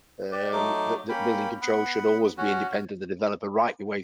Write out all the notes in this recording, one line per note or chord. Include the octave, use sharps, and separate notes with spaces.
G4 D5
F#3 A3 D#4 D6
A#3 C#4 G5 B5
B3 F#5 B5
C#4 F#4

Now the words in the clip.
um, that, that, building control should always be independent of the developer right the way